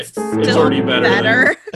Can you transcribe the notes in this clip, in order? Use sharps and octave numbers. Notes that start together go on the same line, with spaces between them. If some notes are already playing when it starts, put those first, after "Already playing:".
A3 G#4
A2
A4
F#3
C4
A3
A2
F#3
C4